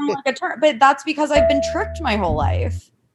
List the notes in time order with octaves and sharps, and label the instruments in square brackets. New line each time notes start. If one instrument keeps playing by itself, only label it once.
[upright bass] D#2 [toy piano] E5
[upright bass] G#2 C4
F2